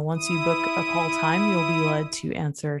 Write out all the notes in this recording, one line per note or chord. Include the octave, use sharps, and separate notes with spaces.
E4 D#6